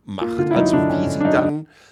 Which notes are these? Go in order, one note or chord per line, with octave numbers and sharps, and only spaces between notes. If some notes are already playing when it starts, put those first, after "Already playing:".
A#3 F4
D3 F4
E4
F#3 D#4
D3 D4
C#4
D3
D4
F#3 D#4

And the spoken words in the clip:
macht. Also wie sie dann